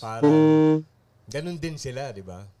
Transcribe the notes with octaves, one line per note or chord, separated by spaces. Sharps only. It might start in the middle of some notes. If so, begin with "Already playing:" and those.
D3
D#3